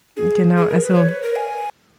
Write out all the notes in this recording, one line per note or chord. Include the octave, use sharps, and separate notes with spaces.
G#4
G#4
A#4
B4
C#5
B4
A#4
G#5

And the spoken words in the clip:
genau, also.